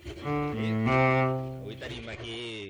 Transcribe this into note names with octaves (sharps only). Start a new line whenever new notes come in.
D3
A2
C3